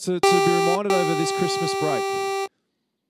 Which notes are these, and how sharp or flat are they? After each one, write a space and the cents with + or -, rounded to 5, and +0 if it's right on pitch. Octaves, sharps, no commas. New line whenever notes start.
G4 +5
G4 -5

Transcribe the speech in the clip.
to, to be reminded over this Christmas break